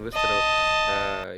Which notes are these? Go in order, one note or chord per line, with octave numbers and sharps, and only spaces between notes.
D#5 A5